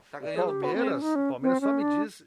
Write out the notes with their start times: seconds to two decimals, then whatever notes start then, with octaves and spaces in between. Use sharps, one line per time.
0.22 D5
0.36 G#4
0.48 G4
0.62 F#4
0.75 C4
0.89 C#4
1.02 D#4
1.16 C#4
1.42 C4
1.61 C#4
1.81 D4